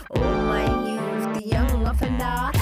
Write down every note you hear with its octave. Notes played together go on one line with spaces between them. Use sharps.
D2 G5 D6
D#3 G3 A3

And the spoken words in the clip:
All my youth, the young offender.